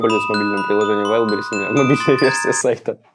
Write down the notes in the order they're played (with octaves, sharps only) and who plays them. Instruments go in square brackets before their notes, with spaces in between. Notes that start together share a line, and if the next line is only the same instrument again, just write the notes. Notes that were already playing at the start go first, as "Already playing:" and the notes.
Already playing: [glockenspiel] D#6
B5 E7
F#6
B5
D#6
C6
F#6
F#6 E7
D#6 D7
C6 A6
A6
A#5 G#6